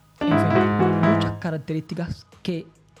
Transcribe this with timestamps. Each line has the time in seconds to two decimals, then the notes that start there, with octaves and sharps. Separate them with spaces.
0.21 D4
0.31 G#2 E4
0.50 E4
0.55 G#2 F#4
0.79 E3 F#4
1.03 G#2 E4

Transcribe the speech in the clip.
en fin, muchas características que